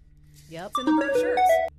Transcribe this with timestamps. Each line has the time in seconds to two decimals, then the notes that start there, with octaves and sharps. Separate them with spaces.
0.75 D6
0.87 D#4
1.01 C#5
1.15 B4
1.37 F#5
1.49 E5